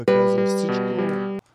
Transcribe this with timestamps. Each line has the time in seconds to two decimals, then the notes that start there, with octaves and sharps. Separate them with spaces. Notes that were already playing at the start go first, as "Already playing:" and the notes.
0.08 G3 B4
0.38 G3
0.69 B2
0.98 G3